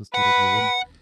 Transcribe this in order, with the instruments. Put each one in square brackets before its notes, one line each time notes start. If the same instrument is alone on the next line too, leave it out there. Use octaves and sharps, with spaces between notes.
[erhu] B4 [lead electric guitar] F#5